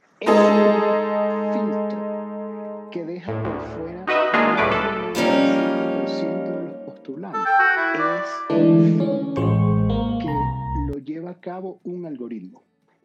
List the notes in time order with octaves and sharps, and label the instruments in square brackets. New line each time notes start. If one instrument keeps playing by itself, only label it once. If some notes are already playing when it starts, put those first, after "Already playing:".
[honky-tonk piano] G#3 D#4 G#4 A4
[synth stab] A2
D2
D#4 F#4 B4 D#5 E5
G#3 A#3 D4 F4 F#4 G#4
C#2 A2 A3 B4 D6
A4
[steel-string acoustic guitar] F3 G3 A#3 C#4 D#4
[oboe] A4
G5
F#4
E4
D5
[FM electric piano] D3 E3 G#3 A3 D4
C#4
A1 G#3 C5 C#6
A#3
C2 A#5